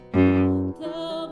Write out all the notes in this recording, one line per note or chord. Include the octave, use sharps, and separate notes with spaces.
F#2